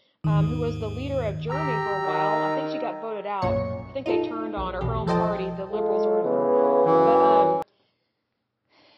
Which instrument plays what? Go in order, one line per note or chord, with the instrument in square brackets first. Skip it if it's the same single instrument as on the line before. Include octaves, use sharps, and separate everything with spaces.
[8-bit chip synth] D#2 G#2 [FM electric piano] D#3
[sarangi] G4 [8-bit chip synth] A#5 E6 A#6
[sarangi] D#3
[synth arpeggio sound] B1 F#2 A#2 C#5 C#7
D#4 F4 A4
A#1
B1 E2 B2 G4
F3 A4 C5 D#5 G5 A5
[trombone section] G#3 F4 A4
C#3 E3 B3
[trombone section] F#2 [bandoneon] E3